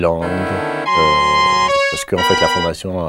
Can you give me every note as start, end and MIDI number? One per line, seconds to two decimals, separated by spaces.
0.22 0.86 50
0.22 0.86 51
0.22 0.86 59
0.22 0.86 61
0.22 0.86 64
0.22 0.86 69
0.86 1.68 54
0.86 1.68 80
0.86 1.68 82
0.86 1.68 84
1.69 2.01 73
2.18 2.67 59
2.18 2.67 70
2.18 2.67 79
2.18 2.67 83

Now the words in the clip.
langues, parce qu'en fait la formation,